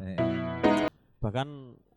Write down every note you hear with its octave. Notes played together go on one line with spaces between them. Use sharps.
B2 E4
G#3 B3 D#4